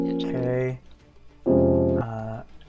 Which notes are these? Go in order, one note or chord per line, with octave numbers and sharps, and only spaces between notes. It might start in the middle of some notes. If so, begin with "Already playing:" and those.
Already playing: F3 A#3 C#4
F2 C3 F3 G#3 C#4